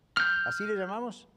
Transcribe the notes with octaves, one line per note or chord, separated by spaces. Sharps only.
F6 G6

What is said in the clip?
¿Así le llamamos?